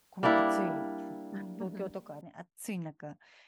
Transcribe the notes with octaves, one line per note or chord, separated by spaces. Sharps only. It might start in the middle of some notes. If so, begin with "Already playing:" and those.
G3 A#3 D4 E4